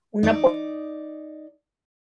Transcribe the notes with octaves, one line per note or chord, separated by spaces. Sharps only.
D#4 D5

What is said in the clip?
Una por